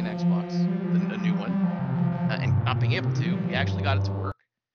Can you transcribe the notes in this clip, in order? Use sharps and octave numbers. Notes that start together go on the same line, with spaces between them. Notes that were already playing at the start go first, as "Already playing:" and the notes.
Already playing: F3
G3
F3
G3
F3
G3
G3
F3
C3
F3
F3
C3
G2
A#2
A#2
C3
D#3
F3
G3
F3
G2